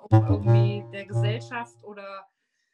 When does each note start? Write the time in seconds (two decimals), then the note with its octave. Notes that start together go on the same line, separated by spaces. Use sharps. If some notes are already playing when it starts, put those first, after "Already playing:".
0.12 A2
0.29 G2
0.45 A#2
1.11 A#2